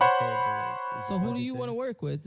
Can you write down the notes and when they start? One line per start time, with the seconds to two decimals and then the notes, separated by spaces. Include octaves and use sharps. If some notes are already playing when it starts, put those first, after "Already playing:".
0.01 C5 C#5 F#5 B5